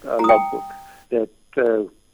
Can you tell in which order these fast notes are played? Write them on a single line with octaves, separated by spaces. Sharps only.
A#5 D#6 G5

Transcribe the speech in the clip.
uh, logbook that uh,